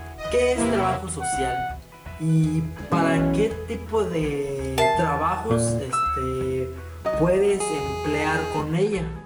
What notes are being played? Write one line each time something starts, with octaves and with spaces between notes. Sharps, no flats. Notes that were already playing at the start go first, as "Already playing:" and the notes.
D#5
C3 A#3 E4
F#5
F#2 B2 E3 F#3 G#3 C#4
A#4 E5 A5 C7
A#2
E6
F#3 D#5
G#4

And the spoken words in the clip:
qué es trabajo social y para qué tipo de trabajos este, puedes emplear con ella.